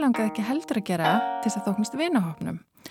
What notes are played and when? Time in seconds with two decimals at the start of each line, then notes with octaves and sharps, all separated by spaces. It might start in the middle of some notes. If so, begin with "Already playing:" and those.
0.14 D#3
1.04 A#3 C#4 A#4 F#5